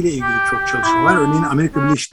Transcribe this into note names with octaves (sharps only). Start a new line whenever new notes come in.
G4
G4
E4
D4
C#4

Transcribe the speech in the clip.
ile ilgili çok çalışma var. Örneğin Amerika Birleşik